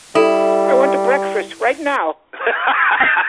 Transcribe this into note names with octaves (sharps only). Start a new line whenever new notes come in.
G3 E4 A4